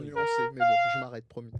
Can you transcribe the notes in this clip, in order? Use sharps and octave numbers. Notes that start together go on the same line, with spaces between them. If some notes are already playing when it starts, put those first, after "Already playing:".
A#4
F5